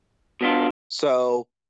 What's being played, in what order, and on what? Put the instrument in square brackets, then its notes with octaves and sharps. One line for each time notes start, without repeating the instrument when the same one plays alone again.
[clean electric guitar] B2 B3 D4 F4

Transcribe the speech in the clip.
So,